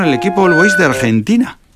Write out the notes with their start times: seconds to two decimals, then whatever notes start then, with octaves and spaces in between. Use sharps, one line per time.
0.03 F4 G#5
0.44 D4 F#6
0.91 C3